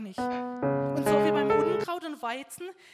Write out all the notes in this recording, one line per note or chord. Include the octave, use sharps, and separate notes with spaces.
B3
C#3
G#3
A4